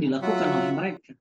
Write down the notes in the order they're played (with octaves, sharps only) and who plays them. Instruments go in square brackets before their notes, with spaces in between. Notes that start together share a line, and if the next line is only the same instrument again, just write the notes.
[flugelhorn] F#3 [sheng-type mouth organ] F4 E5 F#5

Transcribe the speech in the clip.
dilakukan oleh mereka.